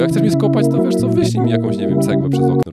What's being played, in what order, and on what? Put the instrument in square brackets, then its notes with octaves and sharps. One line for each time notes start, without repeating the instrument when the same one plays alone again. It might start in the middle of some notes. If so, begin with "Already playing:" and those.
Already playing: [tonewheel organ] E3 E4
C#3
C#3
A#3
F#3
A#2
A#2
F#4
A#3 E4
G3
C#3
C#3
A#3 F#4